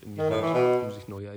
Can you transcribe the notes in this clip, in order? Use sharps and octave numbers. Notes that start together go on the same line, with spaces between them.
D#3
A2
E3
B2